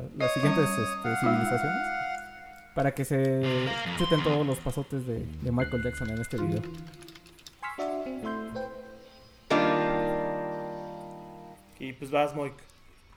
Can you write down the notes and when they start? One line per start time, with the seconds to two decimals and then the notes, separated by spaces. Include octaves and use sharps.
0.21 C#5 D#5 D#6
0.43 G3 C#4
1.04 F5 F#5
1.24 G#3 D#4 F4
3.43 C#3 C5
3.66 A#4 F5
3.86 F2
4.00 C6
4.19 E2
5.16 D#2
5.60 D2 F#6 C7
6.38 D#2 D3 E3 F4
7.63 G#5 C6 C#6 E6 F6 B6
7.78 D4 F#4 D5 E5
8.06 C4
8.23 A3 E4 E5 C6 G6
8.55 B4 C5 G5
9.50 D#3 G3 A#3 D4 F4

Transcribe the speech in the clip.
las siguientes este, civilizaciones. Para que se chuten todos los pasotes de, Michael Jackson en este video. Y pues vas, Moik.